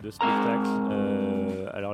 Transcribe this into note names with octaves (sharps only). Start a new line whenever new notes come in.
G#3 C4 A#4 A#5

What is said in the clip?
de spectacles. Euh, alors